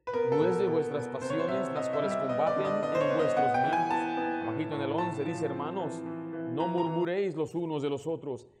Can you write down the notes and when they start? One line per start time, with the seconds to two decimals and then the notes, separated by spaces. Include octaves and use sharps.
0.07 B4
0.13 B3 A#4
0.32 A4
0.41 B2
0.50 A#4
0.67 B2
0.95 B2
1.21 C3 C5
1.30 C#5
1.39 C5
1.48 C3 E5
1.75 C3 D#5
1.93 E5
2.02 G3
2.11 E5
2.29 B3 D#5
2.47 D5
2.56 D3
2.65 D#5
2.83 B3 D#5
2.95 C5
3.01 C#5
3.10 B3
3.19 D#5
3.37 B3 F#5
3.54 G5
3.64 E3
3.73 G#5
3.90 B3 A5
4.17 B3
4.44 A2
4.72 A2
4.98 A2 A5
5.25 F3
5.52 C4
5.79 E3
6.06 E3
6.33 E3
6.60 E3 A#5
6.78 A#5
6.86 E3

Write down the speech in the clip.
¿No es de vuestras pasiones las cuales combaten en vuestros miembros? Abajito en el 11 dice, hermanos, no murmuréis los unos de los otros.